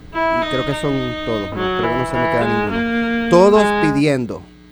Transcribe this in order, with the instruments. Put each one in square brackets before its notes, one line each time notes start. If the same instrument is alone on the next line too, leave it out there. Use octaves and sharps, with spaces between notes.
[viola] E4
D#4
D#4
F#3
E3
E3
G#3
A#3
G#3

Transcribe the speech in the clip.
y creo que son todos, no, creo que no se me queda ninguno. Todos pidiendo